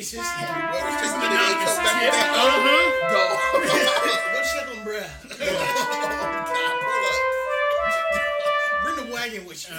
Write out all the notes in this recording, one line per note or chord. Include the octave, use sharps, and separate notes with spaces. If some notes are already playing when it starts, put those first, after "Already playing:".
F4
E4
D4
E4
F4
D4
C5
E5
C5
D5
E5
B4
D4
E4
B4
C5
D5
E5
D5
D5